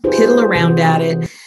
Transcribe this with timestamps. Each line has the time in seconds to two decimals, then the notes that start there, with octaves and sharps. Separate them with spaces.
0.04 D#4 F4 G4 G#4 B4 C5
0.56 C3 E3 D#4 F#4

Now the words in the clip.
piddle around at it,